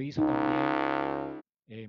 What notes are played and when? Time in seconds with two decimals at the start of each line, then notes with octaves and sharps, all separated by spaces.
0.18 C#2 D#4